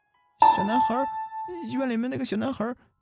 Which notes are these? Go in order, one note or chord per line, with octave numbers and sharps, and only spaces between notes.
A5